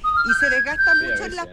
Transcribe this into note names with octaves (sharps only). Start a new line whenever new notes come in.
D#6
F6
G6
G#6
G6